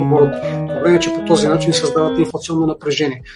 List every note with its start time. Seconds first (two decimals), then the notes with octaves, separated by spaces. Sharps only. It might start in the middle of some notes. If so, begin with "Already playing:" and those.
Already playing: C#3
0.17 B3 C#5
0.32 D#5
0.42 D#3 D5
0.68 B3 D5
0.76 C#5
0.83 D5
0.94 E4 E5
1.20 G#3
1.46 D#3 C#5
1.71 B3 B4
1.98 C4 A#4